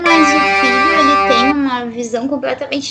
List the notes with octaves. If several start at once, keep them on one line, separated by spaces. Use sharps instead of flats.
G4 D5